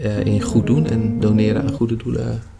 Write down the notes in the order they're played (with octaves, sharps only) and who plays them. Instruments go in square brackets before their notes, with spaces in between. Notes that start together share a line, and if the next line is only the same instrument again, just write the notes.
[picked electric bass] G2 D3 C4
C4
A#3
F#2 D3 A3
G#3
A#3
G#2 A#3
E2 C#3 A#3
C4
D3 C#4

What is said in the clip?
in goed doen en doneren aan goede doelen?